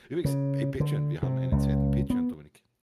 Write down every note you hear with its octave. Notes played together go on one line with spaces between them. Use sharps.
C#3
D3
C3
C#2
B3